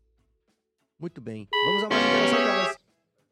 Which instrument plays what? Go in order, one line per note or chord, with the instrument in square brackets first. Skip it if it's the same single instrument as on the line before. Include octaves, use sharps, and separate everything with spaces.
[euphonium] G#4 [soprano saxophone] B5
[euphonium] B3 [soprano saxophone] C#4 [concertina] F4 C#6 [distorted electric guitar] G4 C#5
[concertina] G4 G#4 E5 [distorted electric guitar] C#5